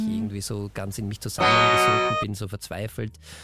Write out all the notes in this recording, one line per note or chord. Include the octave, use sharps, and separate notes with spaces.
B2 F#3 D#5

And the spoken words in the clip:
mhm. irgendwie so ganz in mich zusammengesunken bin, so verzweifelt,